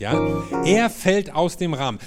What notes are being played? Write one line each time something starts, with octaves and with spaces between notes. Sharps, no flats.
G#1 D#3 F3 C#4 A#4 D6
C#3 F3 F#4 A#4